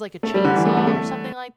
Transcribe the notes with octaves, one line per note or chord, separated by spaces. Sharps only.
A3
G3
D3
E3
A3
A3
A3